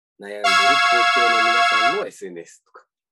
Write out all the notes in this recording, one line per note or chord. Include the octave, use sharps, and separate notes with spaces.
F5 C#6 E6 G#6